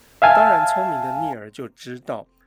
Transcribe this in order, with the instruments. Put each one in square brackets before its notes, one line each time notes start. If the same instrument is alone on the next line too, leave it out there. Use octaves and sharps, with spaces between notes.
[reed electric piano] E5 F5 G#5 A5